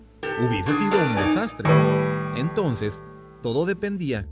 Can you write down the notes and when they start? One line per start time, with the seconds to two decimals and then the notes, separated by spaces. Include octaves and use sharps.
0.23 C3 G4 A4
0.66 D3 D4 G#4
0.91 A3 C4 D4 A#4 B4 D5
1.17 A#2 D#4 D5 G#5
1.65 A2 D#3 G3 B4